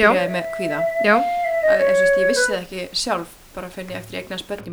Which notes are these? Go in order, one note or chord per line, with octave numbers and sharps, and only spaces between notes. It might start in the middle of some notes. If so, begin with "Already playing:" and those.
C#5
E5
F5
E5
D#5
C#5
B4